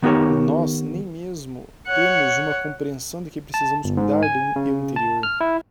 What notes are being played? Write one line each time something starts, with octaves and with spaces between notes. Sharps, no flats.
D#3 B3 D#4 G4 A#4 C#5
C#5 F#5
A5
G1
G#2
G#5
C#3
A5
F6
E4